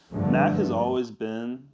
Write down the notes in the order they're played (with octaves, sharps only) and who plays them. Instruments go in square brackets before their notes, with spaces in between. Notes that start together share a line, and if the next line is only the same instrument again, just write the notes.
[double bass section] G2 D3 F3 A3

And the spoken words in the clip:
Mac has always been